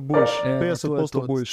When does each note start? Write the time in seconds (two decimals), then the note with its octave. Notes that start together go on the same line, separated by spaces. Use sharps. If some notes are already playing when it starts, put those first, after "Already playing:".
0.14 A#4 D5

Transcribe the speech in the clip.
bojiš. 50% bojiš.